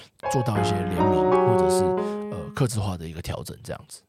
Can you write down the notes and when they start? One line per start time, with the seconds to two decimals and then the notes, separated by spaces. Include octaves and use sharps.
0.23 C5 C#5 G#5
0.55 A#1 F4 G#4
0.97 F#3 D4 D#4 A#5
1.32 G4 G#5 C#6
1.97 G#3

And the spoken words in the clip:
做到一些联名或者是呃客制化的一个调整，这样子。